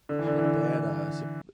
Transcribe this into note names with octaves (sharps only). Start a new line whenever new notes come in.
D3
E3
D3
E3
D3